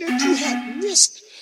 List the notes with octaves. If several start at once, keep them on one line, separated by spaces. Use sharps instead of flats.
B3
C#4
B3